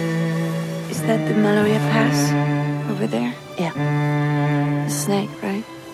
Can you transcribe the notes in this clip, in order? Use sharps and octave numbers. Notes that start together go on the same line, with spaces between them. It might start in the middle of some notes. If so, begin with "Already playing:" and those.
Already playing: E3
D#3
D3
D3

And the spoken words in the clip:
Is that the Maloya Pass over there? Yeah. The snake, right?